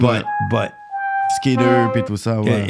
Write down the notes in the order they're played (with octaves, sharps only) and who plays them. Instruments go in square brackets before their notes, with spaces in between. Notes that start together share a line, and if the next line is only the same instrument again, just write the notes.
[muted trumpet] G#5
G5
[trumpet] C4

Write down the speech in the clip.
but but Skater, puis tout ça, ouais.